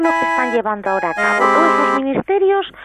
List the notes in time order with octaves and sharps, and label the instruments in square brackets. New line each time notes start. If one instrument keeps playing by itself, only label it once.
[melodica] E4 G#5 B5
G#5
G#3 D#5 F5
G#3 C4 G4 B5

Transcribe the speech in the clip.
lo que están llevando ahora a cabo todos los ministerios,